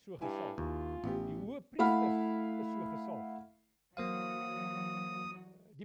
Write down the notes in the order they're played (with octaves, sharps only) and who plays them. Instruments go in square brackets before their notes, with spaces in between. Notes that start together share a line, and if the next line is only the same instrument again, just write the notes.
[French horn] G2 [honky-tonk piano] E4 G#5
[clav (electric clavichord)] D#2 [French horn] F4
[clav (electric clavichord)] A1 [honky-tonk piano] B3 G4
[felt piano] A3 E4 F5 F#5 B5 F6
[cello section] E3 F#3 F#4 [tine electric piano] A#3 C5 F5 [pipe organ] D#6